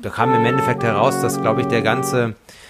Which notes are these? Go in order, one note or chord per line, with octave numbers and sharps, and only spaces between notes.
C#3 F#3 A#3 C#4 A4
G4
F#4
G4
G4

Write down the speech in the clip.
da kam im Endeffekt heraus, dass, glaube ich, der ganze